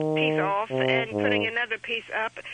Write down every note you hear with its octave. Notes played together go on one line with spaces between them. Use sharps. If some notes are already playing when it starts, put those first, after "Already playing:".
Already playing: D#3
C3
G#2